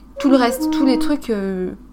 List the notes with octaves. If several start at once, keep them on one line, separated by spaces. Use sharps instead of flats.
C#5
E4
C4
C5
D#4